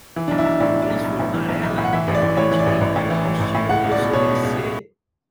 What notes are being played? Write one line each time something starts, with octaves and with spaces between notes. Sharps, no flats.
E3
B1 D4
E4
B1
A2 D5
E3
D5
B1
B1
A2
E3
B1
B1
A2
F#5
E3 E5
A1
D5
A1
A2 C#5
E3
D5
A1
A1
A2
E3
A1
A1
A2
C#2 F#5
C#2
D5
B2
B2 C#5
C#2
C#2
B2